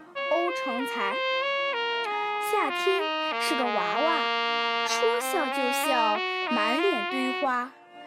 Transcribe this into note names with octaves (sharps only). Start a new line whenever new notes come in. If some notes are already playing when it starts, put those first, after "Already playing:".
C#5
C5
A#4
C5
C#5
A#4
G#4
F4
D#4
A#3
G#3
A#3
A#3
C4
C#4
D#4
F#4
D#4
F4
F#4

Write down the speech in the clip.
欧成才。夏天是个娃娃，说笑就笑，满脸堆花；